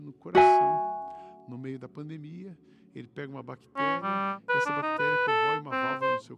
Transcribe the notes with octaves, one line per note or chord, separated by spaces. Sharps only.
F#4 E5 G#5
C#4
G3
B4
D4
D#4
B4
A4
C4
C5